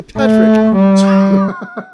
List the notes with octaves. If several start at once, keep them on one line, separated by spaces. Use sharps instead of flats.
A3
G3